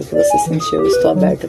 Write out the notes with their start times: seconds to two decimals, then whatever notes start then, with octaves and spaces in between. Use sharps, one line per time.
0.14 D5
0.30 G#5
0.46 E3
0.60 D#6
0.79 G4
0.93 B4
1.15 F#3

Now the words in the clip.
o que você sentiu, eu estou aberta